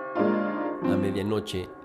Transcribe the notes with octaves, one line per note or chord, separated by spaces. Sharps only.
G#3 A#3 D4 D#4 F4
F3 C4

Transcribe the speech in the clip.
A medianoche,